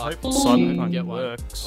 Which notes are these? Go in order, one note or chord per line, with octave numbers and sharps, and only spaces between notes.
C4
C#4
B3
F3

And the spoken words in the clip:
I hope I hope you Cyberpunk get works.